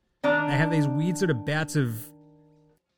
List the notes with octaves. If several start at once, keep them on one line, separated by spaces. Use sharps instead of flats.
D#3 D4 A#5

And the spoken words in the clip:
they have these weird sort of bouts of